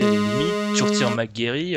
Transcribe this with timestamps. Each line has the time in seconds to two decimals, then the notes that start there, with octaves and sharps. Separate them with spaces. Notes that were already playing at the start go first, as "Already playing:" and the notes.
0.01 G#3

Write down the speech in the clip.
elle est limite. Tu retires McGarry.